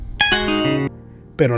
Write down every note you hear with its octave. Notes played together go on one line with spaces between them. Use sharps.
G#5
G#3 F#4 F#5
D#4
C#3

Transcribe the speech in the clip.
Pero